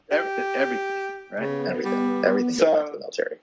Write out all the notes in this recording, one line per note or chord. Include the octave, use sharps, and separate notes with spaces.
G4
C#3 B3
G3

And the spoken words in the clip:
ev- everything, right? Everything. Everything So- goes back to the military.